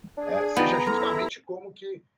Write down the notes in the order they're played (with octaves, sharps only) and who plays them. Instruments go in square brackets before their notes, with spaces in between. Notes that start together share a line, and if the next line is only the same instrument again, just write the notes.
[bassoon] D4 [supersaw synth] G#4
[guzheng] B3 [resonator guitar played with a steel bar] D#4 F4 G4 [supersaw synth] A#5
[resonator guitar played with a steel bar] F#2 [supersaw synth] E4 [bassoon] A4